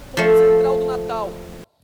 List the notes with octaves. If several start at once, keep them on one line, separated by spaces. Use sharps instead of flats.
F3 A3